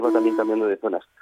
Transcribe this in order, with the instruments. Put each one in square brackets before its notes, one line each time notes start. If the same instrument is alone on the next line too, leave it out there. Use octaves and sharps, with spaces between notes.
[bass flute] E4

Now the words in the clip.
va también cambiando de zonas.